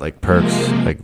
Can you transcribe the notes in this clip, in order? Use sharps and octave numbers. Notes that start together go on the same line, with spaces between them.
C3 F3 G#3 A#3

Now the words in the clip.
like perks, like